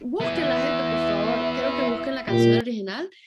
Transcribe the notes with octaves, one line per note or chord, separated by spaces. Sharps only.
B3 E4 E5
A#2 G4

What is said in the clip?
Busquen la gente, por favor. Quiero que busquen la canción original